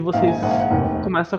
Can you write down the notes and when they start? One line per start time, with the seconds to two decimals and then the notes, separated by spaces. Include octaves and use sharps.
0.13 A#1 G#2 D#3 F5
0.28 G#5
0.42 A#1 G#2 D#3 F#5
0.51 F5
0.59 F#5
0.71 F1 D#2 D#3